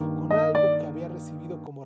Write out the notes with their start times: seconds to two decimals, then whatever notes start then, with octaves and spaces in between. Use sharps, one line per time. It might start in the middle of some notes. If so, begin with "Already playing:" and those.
Already playing: G2 D#3 A#3
0.31 D#5
0.55 D5